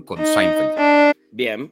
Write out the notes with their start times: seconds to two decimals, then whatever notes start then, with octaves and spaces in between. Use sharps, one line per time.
0.19 D#4
0.78 D4